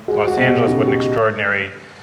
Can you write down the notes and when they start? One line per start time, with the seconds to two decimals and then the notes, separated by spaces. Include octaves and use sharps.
0.08 G#3 F#4
0.28 F#4
0.37 B2
0.48 G4
0.67 C#3 D#4
0.88 G4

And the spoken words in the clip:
Los Angeles what an extraordinary